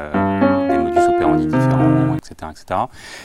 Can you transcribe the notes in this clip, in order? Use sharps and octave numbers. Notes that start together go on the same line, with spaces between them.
G2
C#4
F4
F4
D#3
C3
D#3